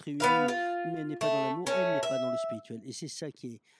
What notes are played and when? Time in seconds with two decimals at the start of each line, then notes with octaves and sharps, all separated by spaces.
0.20 B3 B4 F5
0.48 F4
1.21 A3
1.67 A3 C#4
2.03 E5